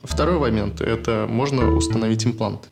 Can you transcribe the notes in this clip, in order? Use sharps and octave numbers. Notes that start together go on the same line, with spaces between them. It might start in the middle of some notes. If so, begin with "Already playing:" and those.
D2 E3
D#2 E4 A4 B5
A2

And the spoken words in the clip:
Второй момент– это можно установить имплант.